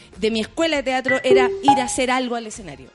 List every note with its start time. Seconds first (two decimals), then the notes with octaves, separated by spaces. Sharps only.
1.08 B6
1.31 G4
1.68 G#5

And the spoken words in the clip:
de mi escuela de teatro era ir a hacer algo al escenario.